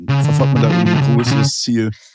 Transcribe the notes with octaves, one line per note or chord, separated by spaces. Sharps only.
C#3
D3
C#3
C#3
D3
F3
F3
D3
C#3
B2
C#3